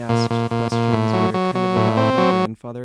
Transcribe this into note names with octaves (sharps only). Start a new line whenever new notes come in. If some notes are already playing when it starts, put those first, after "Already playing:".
A#2
A#2
A#2
A#2
A2
F#3
F#3
F#3
A2
C4
F#3